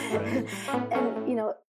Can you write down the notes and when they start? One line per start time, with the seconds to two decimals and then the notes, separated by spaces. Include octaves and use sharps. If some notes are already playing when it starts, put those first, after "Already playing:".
Already playing: A2 C#4
0.10 E3 A3
0.31 A2
0.52 G3
0.68 C#4
0.73 A2 B3
0.95 F#3 A3 C#4
1.16 A2